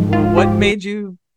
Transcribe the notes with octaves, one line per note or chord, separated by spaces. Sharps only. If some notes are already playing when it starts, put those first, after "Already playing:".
Already playing: G#2 F3 G#3
F4
G4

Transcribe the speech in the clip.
well, "What made you